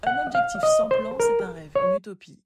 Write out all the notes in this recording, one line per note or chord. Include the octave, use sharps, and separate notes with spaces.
F#5
F5
D#5
C5
A#4
C#5